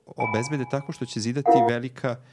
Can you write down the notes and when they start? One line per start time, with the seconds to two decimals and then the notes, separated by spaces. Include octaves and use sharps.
0.20 G#5 B5
1.46 E4 F4 A#4 F5 F#5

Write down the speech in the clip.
obezbede tako što će zidati velika